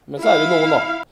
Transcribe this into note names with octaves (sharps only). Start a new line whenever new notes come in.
E4 F5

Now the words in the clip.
Men så er det jo noen da,